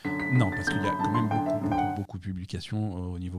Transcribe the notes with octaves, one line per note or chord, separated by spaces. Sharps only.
F#2 D3 B6
B6
F#2 D3 B6
A6
F#2 D3 G6
B5
F#2 D3 A5
C6
F#2 D3 G5
E5
F#2 D3
G5
F#5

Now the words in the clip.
Non, parce qu'il y a quand même beaucoup, beaucoup, beaucoup de publications euh, au niveau